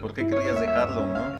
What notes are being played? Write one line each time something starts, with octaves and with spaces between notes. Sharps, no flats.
G2 E4
C#5
C#4
C#5
A#3 E5
G3 E5
G2
C#4
F5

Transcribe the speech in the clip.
¿Por qué querías dejarlo, no?